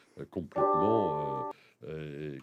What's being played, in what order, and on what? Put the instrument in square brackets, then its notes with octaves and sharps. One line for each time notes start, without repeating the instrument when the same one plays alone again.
[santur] D4 G4 C5